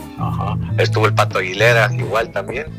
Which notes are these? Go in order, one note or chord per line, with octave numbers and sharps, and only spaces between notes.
F2 A#2 E3
A2
B2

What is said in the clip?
Estuvo el Pato Aguilera igual también.